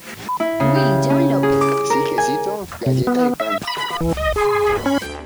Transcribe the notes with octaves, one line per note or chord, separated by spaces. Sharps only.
E4
C#3
G4
C#4
G#4
D6
A#4
G#5
C3
B3
E5
B5
E3
D#5
G#4
C#4